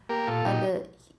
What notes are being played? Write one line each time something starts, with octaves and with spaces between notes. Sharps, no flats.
A#3 G4 A#4
A#2 F4 A4
A#2 D#4 G4